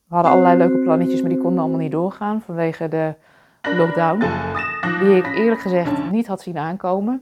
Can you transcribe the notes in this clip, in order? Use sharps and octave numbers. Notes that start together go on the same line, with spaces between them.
C4 F#4 C5
D4 A#4 B5 F#6 A#6 F#7
F#1 F3 A4 G#5 F#6 A6
D#6 A6 A#6 E7
D#3 F3 D6 F#6 A#6
C#4 B5 A#6 B6
B1 D3 C#4 A5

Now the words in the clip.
We hadden allerlei leuke plannetjes, maar die konden allemaal niet doorgaan vanwege de lockdown. Die ik eerlijk gezegd niet had zien aankomen.